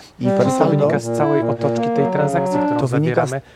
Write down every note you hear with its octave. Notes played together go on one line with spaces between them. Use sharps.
G3
C4
G3
A#2
A#2
E4
A#2
A#2
A#3
F#3
C#3
F#3
D4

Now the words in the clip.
I per Czy to saldo, wynika z całej otoczki tej transakcji, którą wynika z- zabieramy